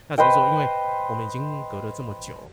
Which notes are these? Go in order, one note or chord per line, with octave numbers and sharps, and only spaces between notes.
B4 C5 D#5 G5